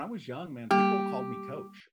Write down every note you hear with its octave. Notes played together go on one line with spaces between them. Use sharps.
G3 A#3 G4